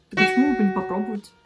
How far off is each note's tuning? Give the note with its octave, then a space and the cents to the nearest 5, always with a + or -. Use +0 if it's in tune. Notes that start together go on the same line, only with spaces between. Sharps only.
F#4 +20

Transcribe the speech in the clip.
Так почему бы не попробовать?